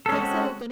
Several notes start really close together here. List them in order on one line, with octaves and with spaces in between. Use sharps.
A4 C#4 G#3 C4 F#4